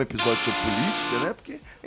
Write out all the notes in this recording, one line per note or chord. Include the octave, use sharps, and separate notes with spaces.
D4 F4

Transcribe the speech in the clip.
episódio sobre política, né? Porque a